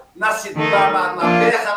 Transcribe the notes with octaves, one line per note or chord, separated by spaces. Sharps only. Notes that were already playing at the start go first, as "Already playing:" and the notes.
D#3 A3 D#4
F3 A#3 D4 F4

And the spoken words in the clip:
na, na, na terra